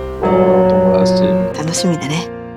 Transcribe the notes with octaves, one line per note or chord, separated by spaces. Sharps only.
F#3